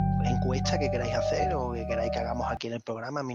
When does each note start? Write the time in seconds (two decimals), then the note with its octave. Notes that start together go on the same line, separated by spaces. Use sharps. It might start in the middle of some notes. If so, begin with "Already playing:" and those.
Already playing: G1 G2 D3 F#3 G5
0.25 F#5
0.64 D5
1.02 D#5
1.15 D5
1.26 D#5
1.39 D2 D3 F#3 F#5
1.79 D#5
1.89 D5
2.02 D#5
2.15 F#5
2.42 G5